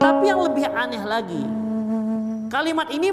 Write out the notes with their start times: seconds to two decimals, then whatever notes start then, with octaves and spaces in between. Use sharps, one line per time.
0.01 C#4 D#5
1.32 A3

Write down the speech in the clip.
Tapi yang lebih aneh lagi. Kalimat ini